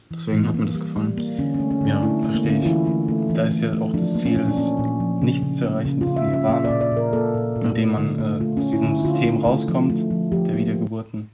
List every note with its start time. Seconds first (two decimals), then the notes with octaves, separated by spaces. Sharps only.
0.11 E3
0.32 E3
0.54 A#3
0.75 G3
0.96 G3
1.18 A#3
1.39 D3 C#4
1.54 C#4
1.60 A3
1.71 C#4
1.81 D3
1.86 D4
2.02 A3 E4
2.24 A3
2.35 A#3
2.45 D3
2.50 C#4
2.62 F4
2.66 E3 E4
2.87 A3
3.08 A3
3.30 E3
3.51 A3
3.73 A3
3.94 F3 D4
4.15 A#3
4.25 C#4
4.36 A#2
4.49 D4
4.57 A#3 C#4
4.79 A#2
5.00 F3
5.22 C#3
5.42 C#3
5.63 A#3
5.85 C#3
6.01 F4
6.07 C#3
6.16 E5
6.28 C#3
6.34 E5
6.49 A#3 E5
6.65 D5
6.70 A#2
6.81 D5
6.92 A#2
6.97 A#4
7.13 A#3 A4
7.34 A#2
7.56 A#2
7.77 A3
7.98 D3
8.19 A3
8.40 A3 F4
8.57 C#4
8.62 A3
8.73 E4
8.83 D3 E4
9.04 D3 F4
9.25 A3
9.47 A3
9.68 F3
9.90 A3
10.10 F3
10.32 F3 G4
10.54 A#3